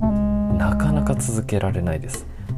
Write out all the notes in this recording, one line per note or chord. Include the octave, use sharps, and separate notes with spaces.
A3
G#3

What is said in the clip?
なかなか続けられないです。